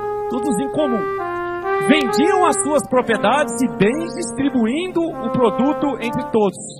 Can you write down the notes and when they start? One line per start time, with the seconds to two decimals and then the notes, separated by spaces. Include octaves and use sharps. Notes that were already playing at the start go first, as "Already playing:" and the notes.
Already playing: G#4
0.32 G#4
0.76 G4
1.19 F4
1.64 G4
2.08 G#4
2.51 G4
3.09 C4
3.38 A#3
5.13 C4
6.01 D4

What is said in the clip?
todos em comum. Vendiam as suas propriedades e bens, distribuindo o produto entre todos,